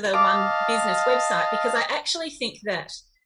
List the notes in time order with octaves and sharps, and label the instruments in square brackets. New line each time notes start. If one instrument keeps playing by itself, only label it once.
[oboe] D#5 [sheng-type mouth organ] F5 A5 F6 [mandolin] D6